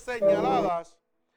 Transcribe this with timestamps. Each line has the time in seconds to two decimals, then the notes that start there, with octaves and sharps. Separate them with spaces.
0.22 G#2 E3 G3 D5